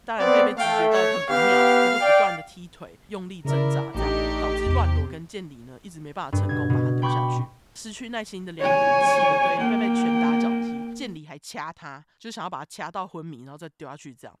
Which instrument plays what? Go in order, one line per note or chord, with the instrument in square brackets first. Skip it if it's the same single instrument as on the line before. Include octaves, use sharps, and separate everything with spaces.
[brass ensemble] B3 C4 D5
[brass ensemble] A3 [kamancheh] F5 G5
[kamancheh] C#5
[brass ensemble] B3 G4 [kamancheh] F5
[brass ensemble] D5 G5
[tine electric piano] C#3 [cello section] E4 A#4 D5
[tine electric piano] A1 [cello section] A3 D4 D#4 [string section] G4
[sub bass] E2 [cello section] C3
[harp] G2
B2 G#6
B2
G5 B5 C#6 D6 G6
[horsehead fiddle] C#5 G#5
A#3 G5